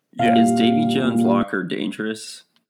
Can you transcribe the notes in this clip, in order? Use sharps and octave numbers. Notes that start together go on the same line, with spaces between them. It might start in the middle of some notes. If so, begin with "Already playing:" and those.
A#2 F5
G3
A#2
G3
A#2
G3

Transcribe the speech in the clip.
Yeah. Is Davy Jones' locker dangerous?